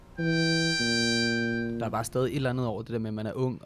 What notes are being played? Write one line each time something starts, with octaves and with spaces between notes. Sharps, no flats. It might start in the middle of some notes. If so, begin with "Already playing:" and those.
E3 G5
A#2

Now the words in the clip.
der er bare stadig et eller andet over det der med, at man er ung,